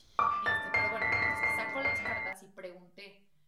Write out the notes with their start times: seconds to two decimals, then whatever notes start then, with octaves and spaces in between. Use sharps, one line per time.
0.19 D6
0.46 A6
0.74 C7
1.02 B6
1.12 C7
1.22 B6
1.43 C7
1.85 C7
2.05 B6